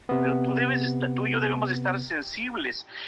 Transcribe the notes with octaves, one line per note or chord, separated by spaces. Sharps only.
C3 B3